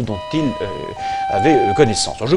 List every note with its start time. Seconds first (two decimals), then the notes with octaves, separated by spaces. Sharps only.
0.10 D#5 B5
0.98 G5